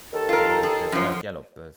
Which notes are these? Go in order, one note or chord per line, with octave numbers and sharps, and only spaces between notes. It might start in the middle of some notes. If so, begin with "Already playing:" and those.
D#2 D#3 A4
F4 A#4
G#4
F#2 F3